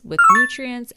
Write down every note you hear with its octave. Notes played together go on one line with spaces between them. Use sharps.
F6
E6
C#6
A6